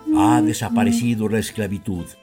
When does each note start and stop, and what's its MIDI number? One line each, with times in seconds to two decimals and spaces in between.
0.06 0.48 63
0.70 0.97 58